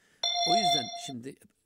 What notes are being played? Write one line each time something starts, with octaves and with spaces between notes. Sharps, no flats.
F5